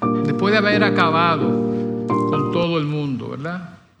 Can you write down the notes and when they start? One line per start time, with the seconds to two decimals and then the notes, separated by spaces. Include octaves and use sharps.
0.02 A#2 G3 A#3 D4 D6
0.71 A#2 G3 A#3 D4
1.40 A#2 G3 A#3 D4
2.10 A#2 G3 A#3 D4 C6
2.33 D#6